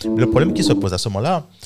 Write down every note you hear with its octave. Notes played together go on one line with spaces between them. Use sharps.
A2
A2
D#2
G#2
G2